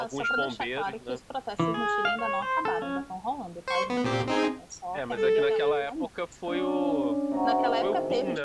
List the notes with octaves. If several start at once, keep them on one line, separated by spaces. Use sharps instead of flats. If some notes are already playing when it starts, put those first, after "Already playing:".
F6
E3
G#4
F5
C#5
C5
A4
C#4
C5 C#6
B3
A#2 C4 G4
C4 D#4 G#4
A4
C#4 D4
C3 F#4 A#5
D#3 G#4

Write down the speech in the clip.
alguns bombeiros. Claro né? que os protestos no Chile ainda não acabaram, ainda estão rolando, tá, gente? É, é mas é que naquela época foi o. Naquela foi época boom, teve, né?